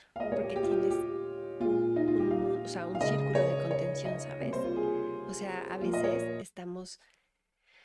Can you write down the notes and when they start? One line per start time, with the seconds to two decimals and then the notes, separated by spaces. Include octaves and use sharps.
0.16 F5
0.20 A#2 G#3 D#5
0.32 C#5
0.43 G4
0.56 G4
0.63 F4
0.71 G4
0.90 G4
1.60 A#2 G#3 F4
1.96 D#4
2.08 F4
2.19 G4
2.31 F5
2.95 F5
3.00 C#3 G#3 D#5
3.35 C#5
3.71 C#5
4.05 D#5
4.40 C3 G3 A#3 C#5
4.53 C5
4.64 F4
4.76 G#4
5.81 A#2 F3 A#3 F4
5.93 D#5
6.04 C#5